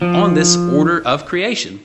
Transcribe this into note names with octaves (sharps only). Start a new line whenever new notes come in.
F3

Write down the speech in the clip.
on this order of creation.